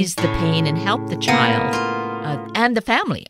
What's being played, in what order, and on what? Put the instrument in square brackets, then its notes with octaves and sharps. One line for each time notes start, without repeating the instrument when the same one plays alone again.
[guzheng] A2 C#3
[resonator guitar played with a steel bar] A#3 B3
[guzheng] F4